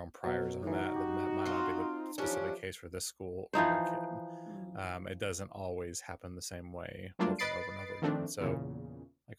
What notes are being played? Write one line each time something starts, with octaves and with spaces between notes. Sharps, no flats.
B2 F#3
A2 E3 D#4 F#4
G4
C4 F4
E3 F3 G3 C#4 D4
E3 F3 D#4 C5
F#3 G3 A3 A#3 D4 F4
B4 D#5 B5 A6 C7 D7
D#3 F3 A3 C4 D4
E2 A#2 C#3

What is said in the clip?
own priors on that that might not be the specific case for this school or your kid Mm. um, it doesn't always happen the same way over and over and over again. So, like